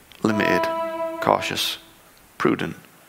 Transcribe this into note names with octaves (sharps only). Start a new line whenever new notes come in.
E4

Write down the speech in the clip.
limited, cautious, prudent